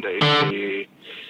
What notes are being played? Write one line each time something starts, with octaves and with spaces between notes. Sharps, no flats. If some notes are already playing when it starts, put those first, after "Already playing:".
D3